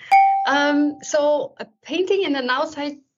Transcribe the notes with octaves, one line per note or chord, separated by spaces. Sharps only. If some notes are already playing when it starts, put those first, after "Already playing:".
G5 C#7